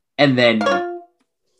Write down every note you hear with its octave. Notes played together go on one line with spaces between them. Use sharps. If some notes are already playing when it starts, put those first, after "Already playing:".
F5
C#5
F4